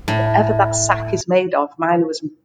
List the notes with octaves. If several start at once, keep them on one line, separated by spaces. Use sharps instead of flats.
A2